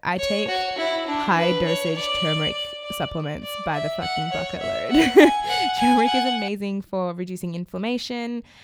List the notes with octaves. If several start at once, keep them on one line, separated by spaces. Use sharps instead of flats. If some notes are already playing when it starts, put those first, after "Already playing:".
C#5
F#4
E4
D4
B4
C#5
D5
D5
D5
E5
F#5
C#5
E5
F#5
G#5
F#5
G#5
F#5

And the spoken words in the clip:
I take high dosage turmeric supplements by the fucking bucket load. turmeric is amazing for reducing inflammation